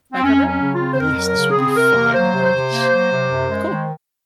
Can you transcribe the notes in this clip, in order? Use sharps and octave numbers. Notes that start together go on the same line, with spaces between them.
C4
F2 C#4
F#3
C#4
C#3
F4
C4
C5
F2 A#4
F#3
A#4
C#3
G#4
C4
C3 A#4
A#3
F#3 C5
C3
C3
A#3
F#3
C3
F#2
G#3
D#3